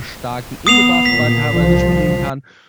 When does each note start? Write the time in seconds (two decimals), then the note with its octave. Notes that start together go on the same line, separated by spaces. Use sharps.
0.67 B3 D#6 C7 F7
1.05 A#2 B6
1.51 C2 F3